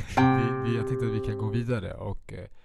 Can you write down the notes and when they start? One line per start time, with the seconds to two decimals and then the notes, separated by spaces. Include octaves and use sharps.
0.17 C3 G5